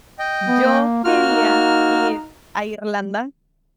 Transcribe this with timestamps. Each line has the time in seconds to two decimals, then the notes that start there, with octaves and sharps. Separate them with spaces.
0.19 D#5 G5
0.48 B3
0.64 A#3
1.04 A#3 F4 F#4 F6
1.29 D#4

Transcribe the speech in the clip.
Yo quería ir a Irlanda